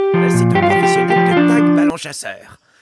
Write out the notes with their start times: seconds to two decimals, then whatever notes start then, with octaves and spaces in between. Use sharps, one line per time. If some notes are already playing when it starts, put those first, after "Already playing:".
Already playing: G4
0.14 F3
0.34 A#2
0.54 G2 G4
0.62 F4
0.70 G4
0.76 F3
0.83 G4
0.96 F3
1.10 G4
1.16 F3
1.31 F4
1.36 F3 D4
1.58 F3